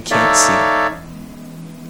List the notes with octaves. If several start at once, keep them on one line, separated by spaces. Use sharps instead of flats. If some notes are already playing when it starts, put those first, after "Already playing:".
D#4 A4 C#5 D5 E5 F5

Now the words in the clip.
can't see Him.